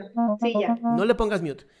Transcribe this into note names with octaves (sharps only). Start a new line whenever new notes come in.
A#3
G#3
A#3
G#3
A#3
A#3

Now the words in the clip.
Sí, ya. No le pongas mute.